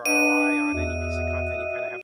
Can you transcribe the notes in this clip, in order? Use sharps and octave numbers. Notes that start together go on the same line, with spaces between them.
D4 B4 D#5 F#5 D#7
E2 F#4 D#5 E5